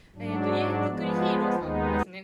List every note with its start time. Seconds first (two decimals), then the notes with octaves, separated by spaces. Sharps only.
0.14 G#2 F#3 D4
0.87 F3 G#3 B3
1.59 D#2 D#3 G#3 B3 D#4